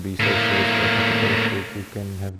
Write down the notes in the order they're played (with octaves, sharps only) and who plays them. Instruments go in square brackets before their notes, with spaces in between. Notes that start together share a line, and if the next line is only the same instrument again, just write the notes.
[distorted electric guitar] A2 A#3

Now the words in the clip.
be socialist or capitalistic. You can have